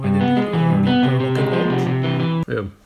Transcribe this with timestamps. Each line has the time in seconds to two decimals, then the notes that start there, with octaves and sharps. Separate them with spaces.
0.04 G2
0.21 B3
0.37 G#3
0.53 E3
0.70 G2
0.87 B3
1.03 C3
1.20 C3
1.36 G#3
1.53 F3
1.70 C3
1.86 C3
2.03 E3
2.20 E3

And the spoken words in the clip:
vědět líp, líp Lock and Load, jo.